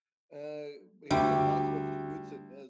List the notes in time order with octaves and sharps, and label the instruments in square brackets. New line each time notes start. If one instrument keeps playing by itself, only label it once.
[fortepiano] D2 [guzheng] G3